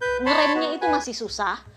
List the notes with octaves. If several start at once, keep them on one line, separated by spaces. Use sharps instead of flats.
B4 G6
C#5 A5 B5 C6
B3 F#4
B4 G#5